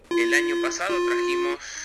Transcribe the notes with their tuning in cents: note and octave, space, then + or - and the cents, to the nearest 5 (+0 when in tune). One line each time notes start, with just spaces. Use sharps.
F4 -30
F4 +15